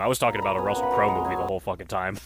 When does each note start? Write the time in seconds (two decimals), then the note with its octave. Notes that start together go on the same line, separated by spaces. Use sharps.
0.25 A#2 A#5
0.36 B5
0.42 A#2 A#5
0.58 B3 G#5
0.66 F#5
0.75 C#3 A#5
0.83 B5
0.92 B2 A#5
1.08 G#3 A#5
1.25 F#3 G#5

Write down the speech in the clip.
I was talking about a Russell Crowe movie the whole fucking time.